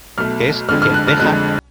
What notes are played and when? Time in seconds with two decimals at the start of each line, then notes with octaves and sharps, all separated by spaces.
0.18 B1 B2 A3 F6
0.69 F2 D3 G#3 F6
0.82 F6
0.94 F#6
1.07 F6
1.19 F2 D3 G#3 F#6